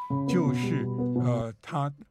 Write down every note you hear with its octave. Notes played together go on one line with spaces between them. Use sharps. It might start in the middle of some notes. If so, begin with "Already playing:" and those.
Already playing: B5
C#3
B3
B2
G3
B2
B3
B2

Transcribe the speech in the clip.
就是呃他